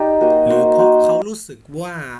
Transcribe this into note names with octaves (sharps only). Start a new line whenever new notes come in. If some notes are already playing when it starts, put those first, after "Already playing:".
Already playing: D#4 G4 D5
A#3 F#4 C5 D#5
A#3 F#4 C5 D#5
A#3 F#4 C5 D#5